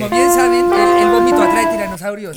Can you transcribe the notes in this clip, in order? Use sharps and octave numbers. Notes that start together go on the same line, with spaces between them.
F4
G4
F4
D4
E4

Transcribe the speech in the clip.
Como bien saben, No, el, vómito atrae tiranosaurios.